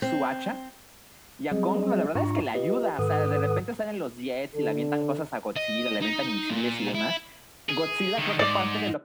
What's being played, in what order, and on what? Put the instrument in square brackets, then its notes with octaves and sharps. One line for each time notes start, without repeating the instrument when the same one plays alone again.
[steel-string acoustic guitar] C4
[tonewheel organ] F#3 G3 C4 G#4 D#5
G#2 D4 F4 A#5 C#6
F4 G4 B4 D#5
G#2 D#3 A4 B4 F#5 D#6
[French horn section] D3 A4
[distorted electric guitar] D#5
D#4
A#2
E4
G#4
D3 D#3
[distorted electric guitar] G#2 [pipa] D5